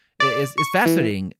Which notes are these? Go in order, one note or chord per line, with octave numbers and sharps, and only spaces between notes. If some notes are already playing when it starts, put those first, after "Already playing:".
D5
C#6
E3